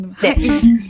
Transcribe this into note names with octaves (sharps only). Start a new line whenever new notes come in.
D#4
D4
A#3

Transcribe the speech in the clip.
本当でに、